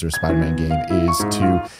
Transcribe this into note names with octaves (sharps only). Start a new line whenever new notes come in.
G#6
E3
B3
F5
E4
C#6
G#2
F4